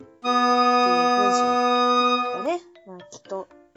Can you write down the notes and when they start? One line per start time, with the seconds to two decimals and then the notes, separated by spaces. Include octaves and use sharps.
0.24 B3 D#6